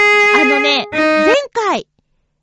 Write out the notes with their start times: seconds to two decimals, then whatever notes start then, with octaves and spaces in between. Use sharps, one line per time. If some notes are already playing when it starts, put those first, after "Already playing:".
Already playing: G#4
0.94 D#4